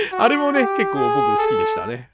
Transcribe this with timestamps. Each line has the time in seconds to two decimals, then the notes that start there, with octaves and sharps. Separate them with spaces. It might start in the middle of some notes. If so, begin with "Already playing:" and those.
0.12 F#4
0.54 G4
0.96 G#4
1.38 A4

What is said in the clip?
あれもね、結構僕好きでしたね。